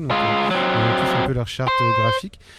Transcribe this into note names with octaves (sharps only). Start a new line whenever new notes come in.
G#3 F4
F#3 C4
C5